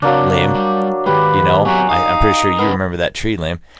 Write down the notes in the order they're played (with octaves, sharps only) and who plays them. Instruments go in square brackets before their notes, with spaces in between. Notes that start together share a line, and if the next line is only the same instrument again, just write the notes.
[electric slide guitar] C#3 C4 [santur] F#3 A#3 D4
[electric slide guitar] G3
[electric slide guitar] D#3 G#3 [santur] G4 [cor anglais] B4
[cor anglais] F#3 [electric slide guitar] B3 C4 E5 [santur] G#5
[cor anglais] D#4 [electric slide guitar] F5
[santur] B3 [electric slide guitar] C#4 E4 A#4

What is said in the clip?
limb. You know, I, I'm pretty sure you remember that tree limb.